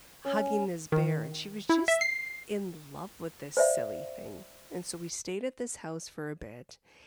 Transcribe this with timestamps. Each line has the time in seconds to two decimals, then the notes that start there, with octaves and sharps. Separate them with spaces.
0.25 C#4
0.92 D#3
1.69 E4
1.88 E5
2.01 C7
3.57 C5 D5 E5 F5